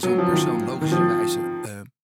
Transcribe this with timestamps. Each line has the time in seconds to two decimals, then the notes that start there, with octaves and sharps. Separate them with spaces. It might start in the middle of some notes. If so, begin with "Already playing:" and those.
0.03 F#3
0.18 F3
0.32 D#3
0.81 D#3
0.92 F3